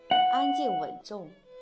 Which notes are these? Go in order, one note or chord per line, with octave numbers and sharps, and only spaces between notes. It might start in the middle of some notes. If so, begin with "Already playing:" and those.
F#5